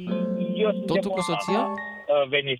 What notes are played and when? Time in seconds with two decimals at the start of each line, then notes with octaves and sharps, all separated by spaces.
0.07 F#3 G3 A3 B3 A4 C5
1.17 A5 C6 D6 C7
1.48 G#3 G4 D5 G#5 A5 C#6
1.78 A#6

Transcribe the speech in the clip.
Eu sunt Totul cu soția? Da. Uh, veniți.